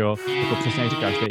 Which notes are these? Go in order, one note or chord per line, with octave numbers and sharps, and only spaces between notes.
F#4
C#3
E4
D#3
E4
C#3 G#4